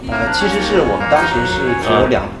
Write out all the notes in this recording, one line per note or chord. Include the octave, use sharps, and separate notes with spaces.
A#3
D4
C#4
D#2
C#4
A#3
D#4
F#3
C#4
D#3